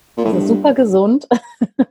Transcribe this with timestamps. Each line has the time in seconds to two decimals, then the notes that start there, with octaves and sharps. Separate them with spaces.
0.17 A#2
0.25 A2
0.32 G2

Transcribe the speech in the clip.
das ist super gesund